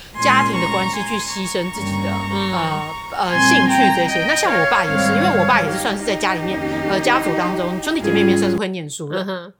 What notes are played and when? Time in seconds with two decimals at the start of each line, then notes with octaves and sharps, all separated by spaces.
0.16 A#2 G#3 C#4 G#5 C6
0.55 A#5 C#6
0.95 G#5 C6
1.35 A#5 C#6
1.74 G2 G3 A#3 C#4
3.30 A#2 G3 C4 G#5 C6
3.70 G5 A#5
4.09 D#5 G5
4.48 C#5 F5
4.87 G#2 D#3 G3 C4 C#5 F5
5.66 D#4 G4
6.05 D#4 G4
6.44 F2 D#3 A#3 C#4
8.01 G#2 G3 C#4 F4 G#4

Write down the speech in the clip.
家庭的关系去牺牲自己的呃呃兴趣这些。那像我爸也是，因为我爸也是算是在家里面呃家族当中兄弟姐妹里面算是会念书的。